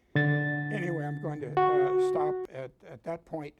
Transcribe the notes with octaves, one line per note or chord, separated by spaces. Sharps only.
D3 A6
F#4